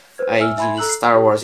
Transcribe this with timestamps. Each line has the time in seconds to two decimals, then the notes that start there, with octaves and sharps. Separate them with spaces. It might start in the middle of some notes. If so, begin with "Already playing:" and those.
0.18 B4 C5 G#6
0.39 E5 G#5 E6 F6
0.58 E5 G#5 B5 C6 G#6
0.77 A4 A#5 E6 F#6 F#7
0.89 C7
1.16 G4